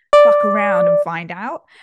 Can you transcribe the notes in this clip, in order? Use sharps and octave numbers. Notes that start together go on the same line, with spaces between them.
D5